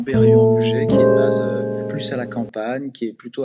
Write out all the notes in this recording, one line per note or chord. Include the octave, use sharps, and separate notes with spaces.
A#2 A3
G3 G#3 C#4 C5